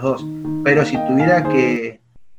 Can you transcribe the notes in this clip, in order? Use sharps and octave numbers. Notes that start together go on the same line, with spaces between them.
D#3
D#3
A#3
A#3 D#5 G5
D#3 F5 G#5
D#3 G#4 C5